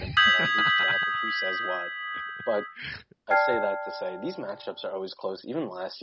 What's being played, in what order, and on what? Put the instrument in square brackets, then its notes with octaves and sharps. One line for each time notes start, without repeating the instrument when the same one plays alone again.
[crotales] D#6 E6 G6 G#6 B6 F#7
[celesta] D5 G5 A5 F6 G#6 C7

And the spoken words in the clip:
and, and I lose track of who says what. But I say that to say these matchups are always close. Even last